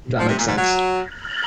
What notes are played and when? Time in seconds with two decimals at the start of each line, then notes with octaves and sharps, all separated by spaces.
0.18 F3
0.28 C3
0.37 A#2
0.47 G#2
0.56 F#3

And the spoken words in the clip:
If that makes sense.